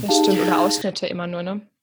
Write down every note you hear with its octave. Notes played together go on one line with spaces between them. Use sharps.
D#4 G4 G#4 F5 A5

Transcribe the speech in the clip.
Das stimmt, oder Ausschnitte immer nur, ne?